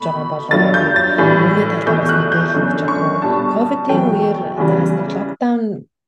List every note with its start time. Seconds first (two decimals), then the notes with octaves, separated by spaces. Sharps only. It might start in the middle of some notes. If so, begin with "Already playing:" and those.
Already playing: B2 A3 B5
0.51 G2 F#3 A3 A6
0.74 G6
0.96 A6
1.18 A2 E3 G3
1.86 E2 B2 A3 G6
2.09 F#6
2.32 G6
2.54 F#2 D3 A3
2.88 C#6
3.22 B2 G3 A5
3.89 E2 B2 F#3 A3 G5
4.57 E2 C#3 E3 G3